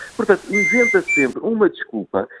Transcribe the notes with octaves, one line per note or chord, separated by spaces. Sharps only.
C7
D7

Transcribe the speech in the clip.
Portanto, inventa sempre uma desculpa.